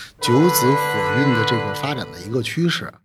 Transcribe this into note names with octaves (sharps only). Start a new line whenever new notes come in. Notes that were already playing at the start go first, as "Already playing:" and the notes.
D3 B4